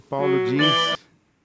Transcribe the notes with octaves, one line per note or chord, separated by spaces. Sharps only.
F#3
E3 D5 A6 F#7 G7